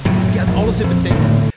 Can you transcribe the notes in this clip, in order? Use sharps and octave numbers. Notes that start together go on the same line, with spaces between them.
F#2 A2 C#3
A#1
F2
A2 D3 D#3